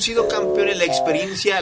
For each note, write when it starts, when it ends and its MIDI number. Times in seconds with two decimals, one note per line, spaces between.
0.17 0.79 38
0.17 0.28 68
0.35 0.70 66
0.87 1.14 48
0.87 1.07 77
1.10 1.23 74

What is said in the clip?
sido campeones, la experiencia,